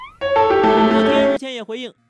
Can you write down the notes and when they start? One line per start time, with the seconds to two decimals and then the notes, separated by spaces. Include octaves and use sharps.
0.21 C#5
0.36 A4
0.50 G4
0.63 A3
0.77 A3
0.91 A3
1.05 C#4